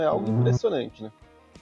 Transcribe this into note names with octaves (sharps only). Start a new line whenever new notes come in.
A2
B2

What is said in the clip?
é algo impressionante, né?